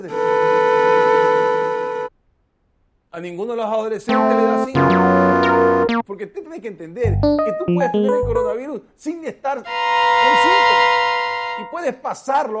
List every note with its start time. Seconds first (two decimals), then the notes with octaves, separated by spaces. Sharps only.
0.14 A4 B4
4.09 A3 C4
4.75 F#2 C#3 B3 F4
4.90 F#3
5.43 A#4
5.89 A#3
7.04 G1
7.23 D4
7.39 D#5
7.68 F3
7.80 G#5
7.94 G#3
8.09 B4
8.23 G#1
8.35 B4
9.71 B4 F5 A#5 C6